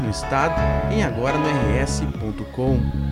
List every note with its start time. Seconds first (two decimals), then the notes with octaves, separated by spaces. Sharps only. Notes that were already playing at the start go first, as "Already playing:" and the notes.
Already playing: E3 B3 C#5
0.23 F#4 A4
0.40 E4 G#4
0.57 B2 G#3 C#4 F#4 A4
1.26 C#3 G#3 B3 G#4 B4
1.44 A4 C#5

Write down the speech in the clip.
no estado em agora no rs.com.